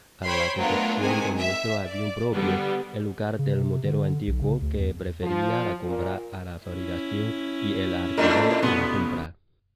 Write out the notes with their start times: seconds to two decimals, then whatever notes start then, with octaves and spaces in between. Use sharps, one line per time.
0.24 C5 C#5 G5 B5 C6
0.59 F#3 A3 B3 D4 F4 A#4
1.01 C3 D#3 G#3 G#5
1.39 E5
1.87 D5
2.33 D3 G3 B3
3.39 C#3
3.55 C3
3.84 D3
4.28 B1
4.42 C#3
4.62 D2
4.79 E2
5.22 F3
5.86 A#2
6.66 C#4 E4
8.18 A2 A3 D4 A#4
8.62 F1 B2 B3 C6